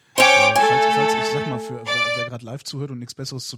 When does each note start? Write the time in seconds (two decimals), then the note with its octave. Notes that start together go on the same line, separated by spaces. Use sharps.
0.18 C#4 C5 C#5 G5 D6
0.56 A3 A4 G#5
1.86 D5